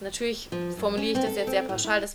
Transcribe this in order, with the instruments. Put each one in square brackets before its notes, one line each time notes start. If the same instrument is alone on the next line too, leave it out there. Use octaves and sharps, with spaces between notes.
[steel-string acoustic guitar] F3
F#2
C#4
C4
A4
C4
A2
E4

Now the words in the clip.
Natürlich formuliere ich das jetzt sehr pauschal, das